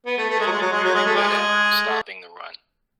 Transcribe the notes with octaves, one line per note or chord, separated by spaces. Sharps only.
B3
A3
A3
G#3
F#3
G#3
F#3
G#3
F#3
G#3
A3
G#3
A3